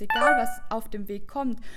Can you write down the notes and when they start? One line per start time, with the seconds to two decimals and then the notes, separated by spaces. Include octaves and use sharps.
0.10 A5
0.16 F#6
0.21 D5
0.27 F#5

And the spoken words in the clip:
egal was auf dem Weg kommt